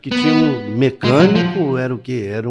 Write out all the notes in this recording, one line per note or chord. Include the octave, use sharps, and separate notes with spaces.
B3
G#3
F#3
F3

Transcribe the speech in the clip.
que tinha um mecânico era o que? Era